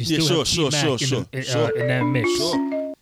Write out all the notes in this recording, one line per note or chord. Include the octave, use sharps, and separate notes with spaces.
A4
D5
D4
F4
E5
C#4
D#5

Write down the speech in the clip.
You Yeah, still sure, have sure, T-Mac sure, in, sure, the, in, sure. Uh, in that mix. sure,